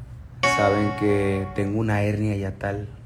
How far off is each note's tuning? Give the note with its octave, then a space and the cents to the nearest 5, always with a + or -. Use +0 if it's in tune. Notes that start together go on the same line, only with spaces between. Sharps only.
C#4 +15 F#4 +0 C#5 +0